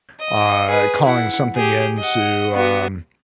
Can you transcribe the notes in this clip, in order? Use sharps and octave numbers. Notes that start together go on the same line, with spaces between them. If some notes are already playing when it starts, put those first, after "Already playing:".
D#5
G#4 B4
E4 F#5
G4 G#4
D#5 F#5
B3 F#4